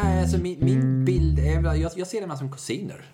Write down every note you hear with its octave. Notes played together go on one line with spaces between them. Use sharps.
E2
C3
D2